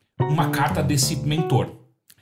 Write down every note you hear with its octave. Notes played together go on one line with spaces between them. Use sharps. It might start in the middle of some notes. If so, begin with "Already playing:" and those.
C3 F#4 A#5
D3
F#2
D2
F#4